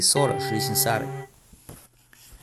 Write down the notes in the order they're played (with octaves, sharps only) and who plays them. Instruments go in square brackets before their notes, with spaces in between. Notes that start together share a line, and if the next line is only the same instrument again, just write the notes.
[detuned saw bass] C#3 [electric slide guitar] G4